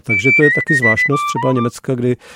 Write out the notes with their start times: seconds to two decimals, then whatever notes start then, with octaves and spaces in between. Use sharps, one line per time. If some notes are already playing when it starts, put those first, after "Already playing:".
0.10 D7
0.24 D7
0.42 A#6
0.52 B6
0.68 A#6
0.82 B6
0.97 B6
1.12 D6
1.36 A#5
1.42 B5
1.56 D6